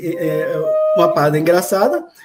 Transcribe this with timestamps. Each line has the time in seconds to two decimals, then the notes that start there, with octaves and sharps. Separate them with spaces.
0.11 G2 D3 G3 C4 C5
0.63 D#5
1.13 C3 E3 G3
1.64 D5